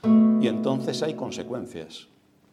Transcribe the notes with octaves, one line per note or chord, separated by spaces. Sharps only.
B2 A3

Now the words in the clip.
y entonces hay consecuencias.